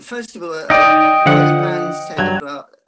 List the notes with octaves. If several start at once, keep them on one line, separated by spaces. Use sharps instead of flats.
D#4 D5 D#5 G5 D#6
D3 F3 F#5
G2 F#3 G#6